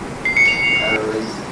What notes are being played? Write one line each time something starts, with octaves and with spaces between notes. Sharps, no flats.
C7
C#7
F7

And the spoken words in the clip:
قرار